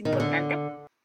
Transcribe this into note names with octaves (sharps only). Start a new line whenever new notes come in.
D#3
C#3
D3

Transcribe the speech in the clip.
importante,